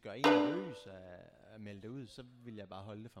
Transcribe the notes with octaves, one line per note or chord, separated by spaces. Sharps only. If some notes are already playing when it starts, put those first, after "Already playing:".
D4 B4 D5